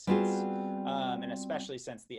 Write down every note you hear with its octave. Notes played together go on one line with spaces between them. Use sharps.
G3 B3 C4 F4 F#4 G#4